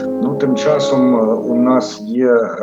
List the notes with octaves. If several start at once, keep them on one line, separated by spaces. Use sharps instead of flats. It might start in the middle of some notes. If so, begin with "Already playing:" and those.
Already playing: G#2 F3 G#3 C4
C#4
D#4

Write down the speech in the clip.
Ну, тим часом у нас є